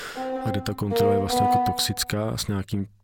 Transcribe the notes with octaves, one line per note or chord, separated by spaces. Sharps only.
C4
A#3
B3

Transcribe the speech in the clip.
a kde ta kontrola je vlastně jako toxická s nějakým